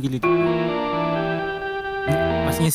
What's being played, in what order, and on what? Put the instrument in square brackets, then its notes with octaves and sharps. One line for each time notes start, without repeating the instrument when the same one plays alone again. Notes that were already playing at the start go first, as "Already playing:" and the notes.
[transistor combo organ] E3 [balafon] F4
[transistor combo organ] A#3
D4
E3
G4
G4
G4
G4
[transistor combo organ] E2 [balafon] E5
[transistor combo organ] A#3